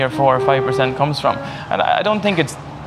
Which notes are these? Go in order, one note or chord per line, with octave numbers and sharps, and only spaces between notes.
D#4
G4
C#4